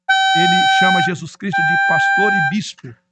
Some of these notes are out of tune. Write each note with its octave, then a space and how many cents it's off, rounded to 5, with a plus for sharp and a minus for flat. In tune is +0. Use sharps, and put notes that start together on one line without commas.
G5 -30
G5 +10